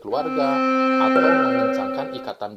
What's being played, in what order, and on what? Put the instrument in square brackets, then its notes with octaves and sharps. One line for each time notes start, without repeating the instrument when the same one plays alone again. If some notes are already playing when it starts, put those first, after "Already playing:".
[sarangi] C4
[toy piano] B4 C#5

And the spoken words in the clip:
keluarga, atau mengencangkan ikatan